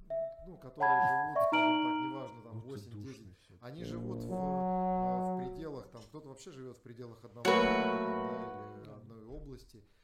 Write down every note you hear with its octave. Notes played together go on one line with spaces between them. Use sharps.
E5
C#5 F#5 A5 B5 G#6
D5 E5 C#6
D#4 A#5 F6 D7 F#7
A#1
F#3
F#3 A3 A#3 F#4 B4